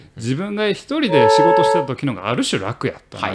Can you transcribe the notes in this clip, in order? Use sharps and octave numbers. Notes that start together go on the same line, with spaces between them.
A4 C#5 A#5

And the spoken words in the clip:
自分が一人で仕事してた時のがある種楽やったはな。